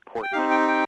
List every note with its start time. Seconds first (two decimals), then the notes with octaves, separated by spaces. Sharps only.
0.23 G5
0.32 C4 D#4 G4 F5
0.50 G5
0.68 G5